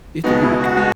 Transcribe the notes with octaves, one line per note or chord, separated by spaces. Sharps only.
C#2 B2 G#3 B3 D#4 F#4
E4
F#4
B2 G#3